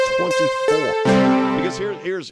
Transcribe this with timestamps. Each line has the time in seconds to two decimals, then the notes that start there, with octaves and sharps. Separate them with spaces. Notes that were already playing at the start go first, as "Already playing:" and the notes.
Already playing: C5
0.31 C5
0.68 A4
1.05 C3 G3 C4